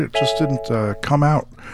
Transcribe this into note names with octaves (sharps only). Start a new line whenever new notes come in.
A4 C#5 E5 G#5 F7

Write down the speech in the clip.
It just didn't uh, come out